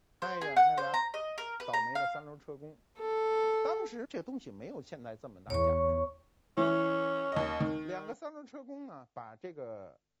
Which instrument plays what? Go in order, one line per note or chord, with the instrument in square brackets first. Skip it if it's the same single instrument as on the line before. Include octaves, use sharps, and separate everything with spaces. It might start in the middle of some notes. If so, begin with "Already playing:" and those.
[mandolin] C5
G#4
F#5
C5
A#5
D#5
A#4
B4
A#5
F5
[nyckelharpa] A4
[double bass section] E2 [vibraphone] C#5 C#6
[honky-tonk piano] E3 [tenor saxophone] C#4
[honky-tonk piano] D#2 D#5
D#3